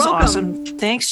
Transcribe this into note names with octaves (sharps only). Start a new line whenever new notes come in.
D4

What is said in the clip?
welcome. awesome. Thanks,